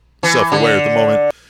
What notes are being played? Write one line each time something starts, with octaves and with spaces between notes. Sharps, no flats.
E3
D3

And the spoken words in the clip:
self-aware at the moment.